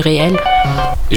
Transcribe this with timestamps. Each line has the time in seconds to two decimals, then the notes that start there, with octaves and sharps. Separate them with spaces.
0.20 C5
0.34 D5
0.46 F#5
0.65 C#3
0.78 C5